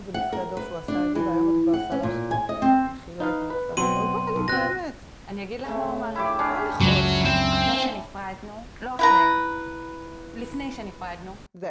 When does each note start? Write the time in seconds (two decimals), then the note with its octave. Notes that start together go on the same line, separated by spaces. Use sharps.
0.14 F#5
0.32 A#4
0.57 B4
0.88 D4
1.15 E3
1.73 F#5
1.92 C#4
2.03 A#2
2.31 G#5
2.49 D#5
2.62 C4
3.20 D#4 B4 F5
3.50 B4
3.77 B2 F#3 C4 C6 D#7
4.36 B1
4.48 B2 C4 F#6 A#6
5.64 C#3 A3
6.15 E4 G4 D6
6.39 C#4 D4
6.81 C#2 F#2 F#3
7.25 C4
8.99 E4 B4 A#5